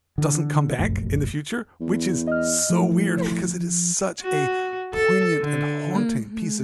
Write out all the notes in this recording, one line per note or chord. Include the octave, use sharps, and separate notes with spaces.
D3 E3
F1 A#1 F#2 A3
E2
D#5 F6
A2 F3
F#4
A4
D3